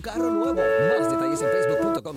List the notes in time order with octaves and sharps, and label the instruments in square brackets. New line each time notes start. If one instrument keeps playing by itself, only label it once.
[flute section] E4
A4 C#5
E4
A4 C#5
E4